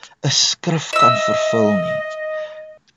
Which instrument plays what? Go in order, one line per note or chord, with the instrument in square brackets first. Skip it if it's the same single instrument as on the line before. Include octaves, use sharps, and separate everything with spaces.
[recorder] D#5 [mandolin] E5 E6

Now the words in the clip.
'n skrif kan vervul nie?